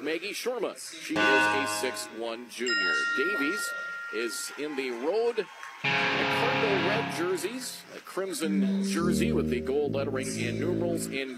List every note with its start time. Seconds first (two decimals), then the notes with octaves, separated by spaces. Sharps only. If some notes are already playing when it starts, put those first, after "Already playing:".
1.16 G#2
2.67 F6 A#6 F7
5.84 C#3 F3
8.44 G3
9.00 D#2
9.83 A1
10.34 A1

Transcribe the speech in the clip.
Maggie Shorma. She is a 6'1 junior. Davies is in the road kind of cardinal red jerseys, a crimson jersey with the gold lettering and numerals in